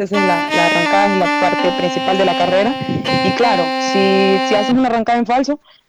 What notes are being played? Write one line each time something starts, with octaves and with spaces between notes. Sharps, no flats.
D4
D#4
D4
D4
C4
C4
C4